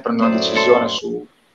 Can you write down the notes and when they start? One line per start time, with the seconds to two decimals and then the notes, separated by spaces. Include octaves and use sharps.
0.22 F#2 A2 F#3 F#4 C5 D5 E5 D#6
0.57 A4 C6 C#7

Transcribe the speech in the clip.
prendere una decisione su,